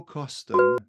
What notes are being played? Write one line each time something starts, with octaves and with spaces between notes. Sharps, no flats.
F#4 B4